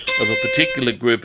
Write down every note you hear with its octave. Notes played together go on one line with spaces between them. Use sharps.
C5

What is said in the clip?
of a particular group